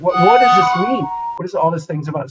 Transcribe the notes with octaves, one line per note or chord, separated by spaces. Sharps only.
F#5 D#6
D#6
B5
C#6
A#5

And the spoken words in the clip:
What What does this mean? What is all these things about?